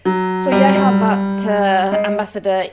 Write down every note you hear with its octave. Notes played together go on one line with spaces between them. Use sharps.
F#3
G3
G3
G#3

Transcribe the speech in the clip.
Så jeg har vært uh, ambassadør